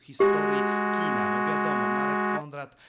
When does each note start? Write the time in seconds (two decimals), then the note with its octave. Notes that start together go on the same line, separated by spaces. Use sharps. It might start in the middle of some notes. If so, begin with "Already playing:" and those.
0.20 G#3 F#4 G4